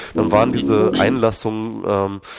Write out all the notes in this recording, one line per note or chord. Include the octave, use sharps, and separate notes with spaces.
E2
D1
C#2
F#3
F1